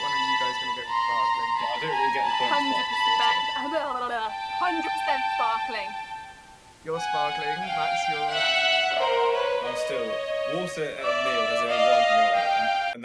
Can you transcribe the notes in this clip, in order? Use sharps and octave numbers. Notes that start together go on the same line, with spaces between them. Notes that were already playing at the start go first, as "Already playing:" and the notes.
Already playing: A5 B5
A#5 C6
A5 B5
G#5 A#5
A5 B5
A5 B5
G5 A5
F#5 G#5
F5 G5
E5 F#5
A#4 C5
B4 C#5
C#5 D#5
D5 E5
D#5 F5
F5 G5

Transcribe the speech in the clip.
one? Or are you guys going to go with sparkling? Yeah, I don't really get the point. Hundred percent. Hundred percent sparkling. You're sparkling, Max. You're. Yeah. I'm still water at a meal has only one role, and and